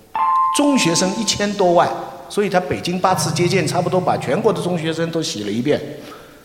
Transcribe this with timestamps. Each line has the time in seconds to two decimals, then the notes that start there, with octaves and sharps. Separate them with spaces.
0.15 A5 C6
3.08 G#2 C3 D#3 F3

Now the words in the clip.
中学生一千多万，所以他北京八次接见差不多把全国的中学生都洗了一遍。